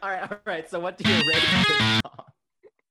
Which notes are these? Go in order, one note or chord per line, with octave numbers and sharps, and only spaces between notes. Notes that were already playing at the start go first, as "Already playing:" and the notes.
A3 C#4
A#5
D#3 C#5
F#3 A#3
G#4
A2